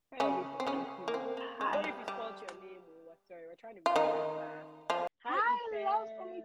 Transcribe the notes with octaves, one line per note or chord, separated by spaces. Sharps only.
C#3 C#4
C4
C#3 C#4
A#3
C4
A#3
G#3
G#3
G3
G3
F4
D#3 D#4
F3 F4